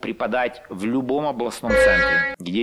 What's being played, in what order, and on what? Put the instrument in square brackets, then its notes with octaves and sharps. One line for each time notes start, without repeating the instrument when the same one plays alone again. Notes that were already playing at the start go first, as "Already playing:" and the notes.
[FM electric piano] G#1 C5 [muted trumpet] C#4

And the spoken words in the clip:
преподать в любом областном центре, где